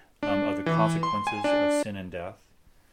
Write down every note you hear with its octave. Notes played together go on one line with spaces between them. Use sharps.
D4
E3
C6
G#5
D4